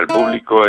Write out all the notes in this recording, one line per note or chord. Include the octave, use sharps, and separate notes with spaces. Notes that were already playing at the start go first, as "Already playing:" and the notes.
A3 E4 F4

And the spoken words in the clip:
el público